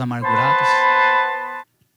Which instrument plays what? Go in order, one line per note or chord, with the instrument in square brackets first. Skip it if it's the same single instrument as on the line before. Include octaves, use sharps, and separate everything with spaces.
[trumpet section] B3 B4 C5 A5 B5